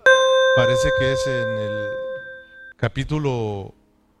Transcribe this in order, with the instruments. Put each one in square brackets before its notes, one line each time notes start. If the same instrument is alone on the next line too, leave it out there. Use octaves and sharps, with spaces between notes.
[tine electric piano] C5 [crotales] G6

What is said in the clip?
parece que es en el capítulo